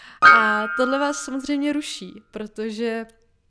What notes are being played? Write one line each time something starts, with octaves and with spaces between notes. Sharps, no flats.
D#6 F6 G6 C#7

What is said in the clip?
A tohle vás samozřejmě ruší, protože